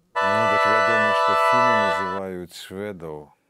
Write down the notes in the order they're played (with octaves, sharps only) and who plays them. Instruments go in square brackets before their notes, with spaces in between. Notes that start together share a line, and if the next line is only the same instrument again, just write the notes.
[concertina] B4 D5 E5 A5 B5